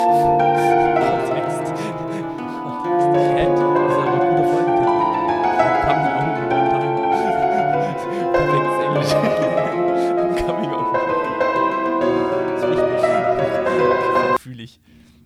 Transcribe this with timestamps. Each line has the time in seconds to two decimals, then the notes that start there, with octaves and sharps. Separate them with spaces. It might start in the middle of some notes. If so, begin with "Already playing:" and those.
Already playing: A#3 C4 F4 A5
0.09 D3
0.25 G3
0.39 A#4 G5
0.54 F4 G5
0.70 A#4 F#5
0.85 F4 F5
0.96 E5
1.01 C3
1.07 F5
1.16 C3
1.31 D#3 E5
1.46 G#3
1.61 E3
1.76 G#3
1.92 E3
2.08 G#3
2.23 D4
2.38 B3
2.53 B3
2.69 D4
2.84 F3
2.99 D3
3.14 G#3 C#5
3.29 F3
3.46 B3
3.60 D4
3.75 G3 C5
3.90 G3 C#5
4.06 F3 F#5
4.21 F3
4.37 D4
4.52 F3
4.67 A3 G5
4.83 D4 B5
4.99 F3 A#5
5.13 A3 A5
5.28 D#4 G#5
5.43 B3 F#5
5.59 D#4 E5
5.74 G#4 F5
5.89 C#4 F#5
6.05 C#4
6.21 A3
6.35 F4
6.50 C#4 G5
6.66 C#3
6.81 A3
6.97 C#4
7.03 G5
7.12 F#3 F#5
7.27 C#4 F5
7.42 F#3 F#5
7.58 D3 F5
7.73 C4 B4
7.88 C4
8.03 F4
8.20 C4
8.34 D3 C5
8.49 G#3
8.64 C4
8.81 D3
8.95 G#3 D5
9.11 G#3 D#5
9.26 G#3 D#5
9.42 C4
9.57 A3 E5
9.72 F3
9.88 C#4
10.03 C#4
10.17 G#4 D#5
10.33 B3
10.49 E4
10.63 B3
10.79 A3
10.94 A3 C5
11.09 D#4 B4
11.24 C4
11.40 E4 C5
11.56 G3
11.71 E4
11.86 B3
12.01 B2 C#5
12.16 D#4
12.32 G3
12.48 G3
12.62 B2 D5
12.77 G3 D#5
12.93 B3 D#5
13.03 B3 E5
13.14 F5
13.24 B2 D#5
13.38 G3 C#5
13.54 B2 C#5
13.66 B2 C5
13.79 B4
13.85 G3
13.91 C5
14.01 G3
14.15 B3 C5